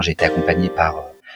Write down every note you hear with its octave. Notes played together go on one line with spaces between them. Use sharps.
F3 G3 D#4 G4 A#4 A6